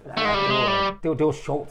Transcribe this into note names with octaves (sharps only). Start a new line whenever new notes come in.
A3
G#3
G3
G#3
G3